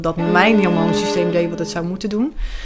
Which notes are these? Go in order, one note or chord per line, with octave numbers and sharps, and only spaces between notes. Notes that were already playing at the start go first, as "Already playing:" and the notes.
G#3 D4